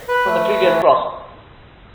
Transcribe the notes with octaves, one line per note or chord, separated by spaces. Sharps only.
B4
A3
E3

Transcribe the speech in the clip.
From the previous bracha.